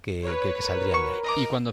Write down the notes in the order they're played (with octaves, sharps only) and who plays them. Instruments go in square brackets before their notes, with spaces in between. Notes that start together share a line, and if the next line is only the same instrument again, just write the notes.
[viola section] B4 C#5
[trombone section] A#4
[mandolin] F#4 C#6
D#5 A#5 D6